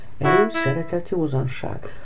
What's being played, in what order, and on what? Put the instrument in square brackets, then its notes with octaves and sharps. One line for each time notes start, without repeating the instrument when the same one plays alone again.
[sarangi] E4 [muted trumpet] F#4
[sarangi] E4